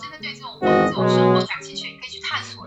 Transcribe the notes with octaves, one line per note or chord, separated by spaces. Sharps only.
G#1 E2 G#3 C4 F#4 D#5
B2 F#3 G#3